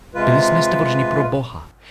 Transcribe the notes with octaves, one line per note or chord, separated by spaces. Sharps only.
C3 G#3 F4 B4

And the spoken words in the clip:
Byli jsme stvořeni pro Boha